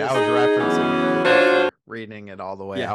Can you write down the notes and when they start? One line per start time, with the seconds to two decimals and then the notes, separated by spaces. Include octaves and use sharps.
0.15 D#4 G#4
0.59 C#3 E3 F#3 B3 C#4
1.25 D4 F4 F#4 C5 C#5